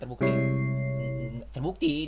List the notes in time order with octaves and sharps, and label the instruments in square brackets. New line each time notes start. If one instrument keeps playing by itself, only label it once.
[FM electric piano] C3 G3 G#3 E4 C#5 C7